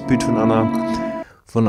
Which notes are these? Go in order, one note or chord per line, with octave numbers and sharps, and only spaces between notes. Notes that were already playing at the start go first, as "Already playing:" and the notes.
Already playing: D2 C#3 F3 A#3 E4